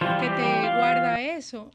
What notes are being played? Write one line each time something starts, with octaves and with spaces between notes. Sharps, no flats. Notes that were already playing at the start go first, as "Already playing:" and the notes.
E3 F3 G3 C4 F4
G3 G4
G3 G4
F4 F5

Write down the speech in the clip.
que te guarda eso.